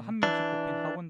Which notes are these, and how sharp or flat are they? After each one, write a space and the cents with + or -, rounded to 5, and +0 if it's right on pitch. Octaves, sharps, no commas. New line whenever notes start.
E3 +0 D4 +0